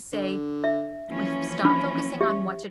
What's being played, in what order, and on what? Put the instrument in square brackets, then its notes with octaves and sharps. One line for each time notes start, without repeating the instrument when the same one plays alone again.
[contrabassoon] D3
[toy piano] E5
[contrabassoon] F#1 [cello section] E3 F3 C#4
[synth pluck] D4 [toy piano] B5
[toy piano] G4 E5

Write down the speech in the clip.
say, we stop focusing on what to